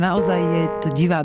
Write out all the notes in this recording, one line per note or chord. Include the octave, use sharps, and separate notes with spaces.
G#3 A#4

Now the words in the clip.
naozaj je to divá